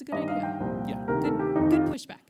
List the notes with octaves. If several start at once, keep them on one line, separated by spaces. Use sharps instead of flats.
G2 D#3 D#5
F5
G5
C2 A#2 F3
D2 C3 D#3 A#4
A4
G4
F2 D#3 D#4
F4